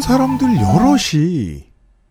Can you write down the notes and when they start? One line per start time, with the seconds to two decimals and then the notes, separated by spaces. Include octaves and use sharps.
0.02 D#3 A5
0.15 B5
0.29 G2 A5
0.44 A5
0.57 G3 F#5
0.69 E5
0.76 F#5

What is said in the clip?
사람들 여럿이